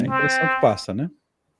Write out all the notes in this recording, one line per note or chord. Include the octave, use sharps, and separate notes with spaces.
C4